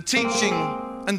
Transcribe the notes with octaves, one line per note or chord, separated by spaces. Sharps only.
A#3
C4
A#3
G#3
C4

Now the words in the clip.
teaching and